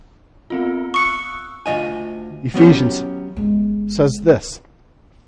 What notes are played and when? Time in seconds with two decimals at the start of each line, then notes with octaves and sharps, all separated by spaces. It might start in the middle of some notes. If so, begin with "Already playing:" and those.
0.50 B3 C4 F4
0.94 C#6 D#6 E6 F#6 C#7
1.66 D2 C#3 F4 D#5 G#5
2.54 F#3 B3 C#4 G4
3.37 G1 G#3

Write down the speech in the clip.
Ephesians says this